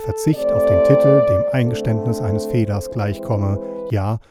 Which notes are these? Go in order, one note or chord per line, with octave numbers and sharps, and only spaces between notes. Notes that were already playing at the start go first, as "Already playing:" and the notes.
Already playing: A4
C3 E3 A3 C4 D5
D3 A3 C4 C5
E3 G#3 C4
B4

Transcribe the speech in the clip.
Verzicht auf den Titel dem Eingeständnis eines Fehlers gleichkomme, ja,